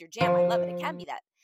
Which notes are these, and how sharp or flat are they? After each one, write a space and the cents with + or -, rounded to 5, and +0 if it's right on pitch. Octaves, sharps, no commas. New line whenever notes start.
F3 +15